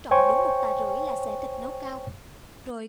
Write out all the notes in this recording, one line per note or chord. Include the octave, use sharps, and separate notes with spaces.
C5 C#5 G5 G#5 C6 C#6